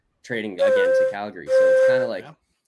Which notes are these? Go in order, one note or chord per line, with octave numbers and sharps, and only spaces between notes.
C#5
C5
B4
C5
C5